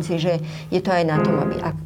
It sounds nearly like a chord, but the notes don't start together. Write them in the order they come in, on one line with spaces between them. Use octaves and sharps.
G#3 F3 C3